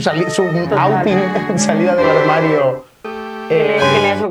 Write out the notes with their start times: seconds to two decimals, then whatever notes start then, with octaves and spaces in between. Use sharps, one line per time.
0.11 A4 D#5
0.67 C#3 D#4
1.06 D3 A3 F#4 G#4
1.56 G#3 C#4 D4
2.00 D4 F#4 G4 B4 C5 E5
3.04 A3 G4 A4
3.78 G2 B4 C#5 G#5 C6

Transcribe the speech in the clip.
su outing, salida del armario. Que, le, eh, que le ha hecho